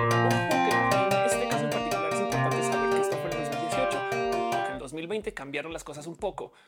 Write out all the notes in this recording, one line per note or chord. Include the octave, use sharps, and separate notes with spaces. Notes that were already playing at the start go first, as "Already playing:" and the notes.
Already playing: A#2
F3
F3
C4
A#2
G3
G3
A#3
D3
A#3
G3
A#3
C3
A#3
G4
G3
D3
A#3
F4
G3
G3
A#3
F4
G3